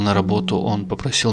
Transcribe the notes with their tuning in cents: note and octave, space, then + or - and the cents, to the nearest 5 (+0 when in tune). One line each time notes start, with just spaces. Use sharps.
F#3 -10